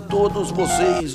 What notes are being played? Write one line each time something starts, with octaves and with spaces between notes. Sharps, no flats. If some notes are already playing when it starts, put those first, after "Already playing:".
Already playing: F2
F1 G#5
F1
F3
F#5
F2 F5
D#5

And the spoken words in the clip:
todos vocês